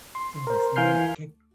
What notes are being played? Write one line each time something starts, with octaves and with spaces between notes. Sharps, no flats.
C6
A#4 C5
E3 F5 G#5 F6 G6 C7